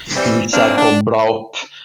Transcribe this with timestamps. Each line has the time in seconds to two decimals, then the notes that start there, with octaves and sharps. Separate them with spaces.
0.16 E3 G3 C4
0.52 A#2 A#3 C4 D4
0.76 D4